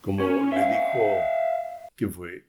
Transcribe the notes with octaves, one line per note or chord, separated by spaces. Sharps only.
C#4
E5 F5